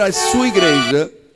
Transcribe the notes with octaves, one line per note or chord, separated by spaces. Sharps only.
F#4 A4 G5
F#4 E5 D6 F#6 D7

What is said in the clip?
à sua igreja